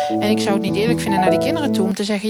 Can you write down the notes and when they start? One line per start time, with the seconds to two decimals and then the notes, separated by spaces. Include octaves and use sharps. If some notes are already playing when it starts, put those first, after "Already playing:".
Already playing: D5 F#5
0.09 A2
0.29 A3
0.48 E3
0.68 E2
0.87 E2
1.07 E2 A5
1.17 F#5
1.26 A2 B4 E5
1.46 A2
1.65 A3